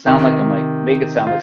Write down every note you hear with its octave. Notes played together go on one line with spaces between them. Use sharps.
C3 D#3
F4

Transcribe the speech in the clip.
sound like? I'm like, make it sound like